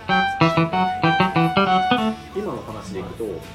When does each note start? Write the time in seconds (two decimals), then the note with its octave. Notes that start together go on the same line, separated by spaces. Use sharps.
0.09 F#3 G5
0.41 E3 E5
0.57 E3
0.73 F#3 F#5
1.03 E3 G5
1.20 F#3
1.36 E3 F#5
1.57 G3
1.67 F#3 F#5
1.91 B3
1.98 A3